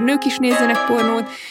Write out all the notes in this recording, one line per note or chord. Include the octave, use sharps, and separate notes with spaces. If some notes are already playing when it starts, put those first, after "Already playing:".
Already playing: C4 G#4
C4 E4 G#4 C#5 D#5
D5 E5
D5 E5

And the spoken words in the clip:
nők is nézzenek pornót.